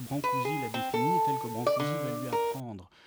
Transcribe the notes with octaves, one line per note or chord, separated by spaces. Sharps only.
B4
G#4
C4
A4
D5
D3
A#4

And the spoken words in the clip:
Brancusi l'a défini, tel que Brancusi va lui apprendre,